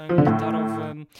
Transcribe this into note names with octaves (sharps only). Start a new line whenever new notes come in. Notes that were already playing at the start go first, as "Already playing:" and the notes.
F3
D3
A2